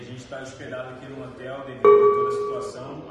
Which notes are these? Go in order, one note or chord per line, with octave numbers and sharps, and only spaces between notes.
G#4